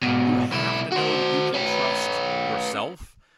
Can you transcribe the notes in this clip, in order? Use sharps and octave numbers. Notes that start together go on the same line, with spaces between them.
G#2 B2
B1 E4
F#4 C5
C#4 B4